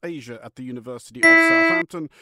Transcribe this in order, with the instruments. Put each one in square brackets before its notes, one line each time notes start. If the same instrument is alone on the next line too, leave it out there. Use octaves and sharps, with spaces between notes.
[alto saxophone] E4 [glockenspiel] B6